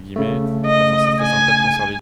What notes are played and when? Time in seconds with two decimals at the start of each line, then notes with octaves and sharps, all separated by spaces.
0.16 C#3 A3
0.66 D#5
1.21 G#5